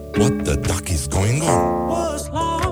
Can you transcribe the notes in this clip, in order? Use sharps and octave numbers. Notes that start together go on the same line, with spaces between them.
G#3 D4 G#4
F2 A#3